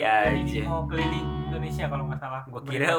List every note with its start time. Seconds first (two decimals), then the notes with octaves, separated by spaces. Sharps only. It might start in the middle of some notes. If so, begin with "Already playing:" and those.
0.25 C#2 D3 F3 B3 D4
0.98 D2 D#4 F#4 A#5